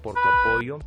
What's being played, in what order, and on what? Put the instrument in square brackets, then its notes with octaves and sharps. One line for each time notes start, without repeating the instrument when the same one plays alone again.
[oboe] B4